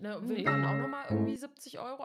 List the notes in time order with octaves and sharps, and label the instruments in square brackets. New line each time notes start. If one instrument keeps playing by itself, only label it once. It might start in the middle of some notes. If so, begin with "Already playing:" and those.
[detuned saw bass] C#3 [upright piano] E6 A#6 C7
[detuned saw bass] G#2 [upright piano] A3 E4